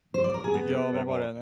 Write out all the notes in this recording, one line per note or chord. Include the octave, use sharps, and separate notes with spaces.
C5
D5
A#4
G#4
B3